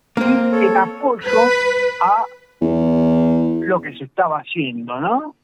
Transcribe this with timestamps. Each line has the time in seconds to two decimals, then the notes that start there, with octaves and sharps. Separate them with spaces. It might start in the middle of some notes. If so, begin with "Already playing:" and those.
0.17 A#3 C4
0.52 A4 C#5
1.23 B4
2.61 E2